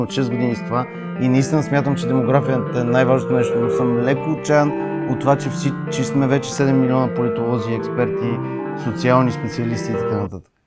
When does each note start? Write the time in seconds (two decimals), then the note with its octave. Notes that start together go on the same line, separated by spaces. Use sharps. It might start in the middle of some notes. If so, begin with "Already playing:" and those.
Already playing: D4
0.09 G3
0.31 A3
0.52 F3
0.73 A#3 A4
0.95 F3
1.16 G3
1.37 E3
1.59 A3
1.80 F3
2.02 A3 A#4
2.23 D3
2.44 G3 C5
2.66 E3
2.87 F3 A#4
3.09 A#2
3.30 G3 A#4
3.41 C5
3.51 E3 A#4
3.62 G4
3.73 G3
3.95 C3
4.16 D4
4.38 G3
4.58 G3 D4
4.69 E4
4.80 D3 D4
4.91 E4
5.01 G3 D4
5.23 D3
5.45 F3
5.66 D3
5.87 A3 A#4
6.09 A#2
6.29 C4
6.52 F3
6.62 C5
6.72 A3 A#4
6.94 F3 C5
7.16 A3 A#4
7.37 A#2
7.59 A3 A4
7.73 G4
7.80 E3
7.88 A4
8.01 G3 G4
8.15 F4
8.22 C3
8.29 E4
8.44 G3 E4
8.59 D4
8.65 D3
8.73 D4
8.86 F3 E4
9.08 D3
9.29 A#3
9.51 E3
9.72 G3 F4
9.93 A#2 A#4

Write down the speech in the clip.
от 6 години с това. И наистина смятам, че демографията е най-важното нещо, но съм леко отчаян от това, че, вси, че сме вече 7 милиона политолози, експерти, социални специалисти и така нататък.